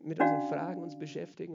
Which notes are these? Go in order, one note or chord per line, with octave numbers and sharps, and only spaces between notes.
C#4 D4 F#4 D5 F5